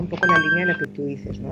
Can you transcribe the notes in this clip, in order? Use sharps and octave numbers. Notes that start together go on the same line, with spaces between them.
G6
C#6
G6